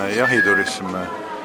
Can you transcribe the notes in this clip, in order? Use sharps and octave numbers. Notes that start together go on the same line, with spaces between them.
A6
G#6